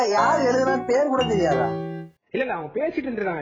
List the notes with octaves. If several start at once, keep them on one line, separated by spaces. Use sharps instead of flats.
A#1 C#5 F5 A#5
F#4
D#2 E3 F#5 F7
G4 C#5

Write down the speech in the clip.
யார் எழுதுனா பேர் கூட தெரியாதா? இல்ல இல்ல அவன் பேசிட்டு இருந்திருக்கான்.